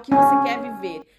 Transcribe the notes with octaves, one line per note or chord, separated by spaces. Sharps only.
C#4